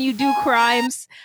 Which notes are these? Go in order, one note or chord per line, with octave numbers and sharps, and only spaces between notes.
G#5
A#5